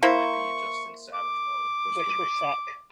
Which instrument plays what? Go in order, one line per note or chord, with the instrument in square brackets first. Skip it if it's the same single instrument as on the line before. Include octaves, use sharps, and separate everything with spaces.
[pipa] A#3 E4 C5 [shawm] C#6
[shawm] D6